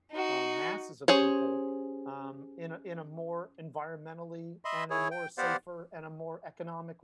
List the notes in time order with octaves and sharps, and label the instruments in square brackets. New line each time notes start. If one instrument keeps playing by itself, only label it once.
[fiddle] D#4 F#4
[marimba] C#4 G4 [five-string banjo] G#4 C5 C#5
[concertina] D#5 E5 B5 C6
E4 G#4 C#5
G5
B3 G4 C5 D5 F5 F#5